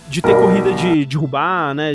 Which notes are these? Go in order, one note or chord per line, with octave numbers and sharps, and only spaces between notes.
B1 B2 G3 A#4